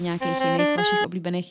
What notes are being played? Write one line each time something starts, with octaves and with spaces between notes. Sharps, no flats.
C4
C4
D4
G#4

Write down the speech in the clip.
nějakých jiných vašich oblíbených